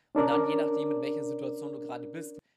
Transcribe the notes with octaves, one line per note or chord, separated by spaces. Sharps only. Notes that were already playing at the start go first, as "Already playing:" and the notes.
C#4 D4 A#4 D5